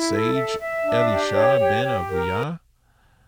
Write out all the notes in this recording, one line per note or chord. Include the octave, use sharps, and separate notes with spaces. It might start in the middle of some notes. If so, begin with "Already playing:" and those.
Already playing: E4
A4
E5
E5
D4
G4
C#5
G4
G4
A#4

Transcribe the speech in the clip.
sage, Elisha ben Avuyah?